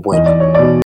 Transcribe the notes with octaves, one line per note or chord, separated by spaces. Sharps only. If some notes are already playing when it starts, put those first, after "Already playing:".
E2 D#5
D5
C#5
B2 D5